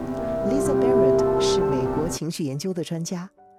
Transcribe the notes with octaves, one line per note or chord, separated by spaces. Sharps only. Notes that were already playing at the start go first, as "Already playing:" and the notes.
Already playing: E2 C3 G3 E4 G4 A4
A#3
G3
F4
C3 E4 G4
E4
E2
A#3
F4 A4
G3 A4 C5
C3 A4 C5
E2 G4 A4 A#4
A#4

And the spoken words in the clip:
Lisa Barrett 是美国情绪研究的专家，